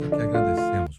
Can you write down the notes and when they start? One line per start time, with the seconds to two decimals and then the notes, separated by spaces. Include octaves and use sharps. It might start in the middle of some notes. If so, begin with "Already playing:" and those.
Already playing: D3 F3
0.12 D4
0.34 A3 F4
0.57 F4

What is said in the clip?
é que agradecemos,